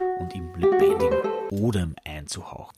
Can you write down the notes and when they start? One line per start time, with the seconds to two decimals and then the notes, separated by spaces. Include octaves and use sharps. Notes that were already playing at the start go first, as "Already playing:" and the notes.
Already playing: F#4
0.63 G4
0.72 F#4
0.81 G4
0.90 A4
0.99 B4
1.11 C5
1.24 A4